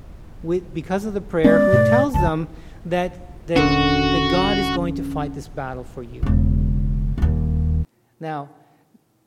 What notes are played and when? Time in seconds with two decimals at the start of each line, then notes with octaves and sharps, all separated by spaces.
1.44 G#3 B3 C#4 D5
1.73 G#2 B2 A3
2.14 F1 C#2 A5
3.56 D#1 D3 A#3 C#4 D4 F#4 C6
6.23 E1 C#3
7.18 D#1 D#2